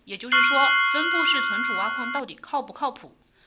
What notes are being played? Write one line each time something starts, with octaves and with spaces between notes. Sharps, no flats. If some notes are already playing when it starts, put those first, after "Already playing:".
C#6 F6 F#6 C7 F#7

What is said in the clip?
也就是说，分布式存储挖矿到底靠不靠谱？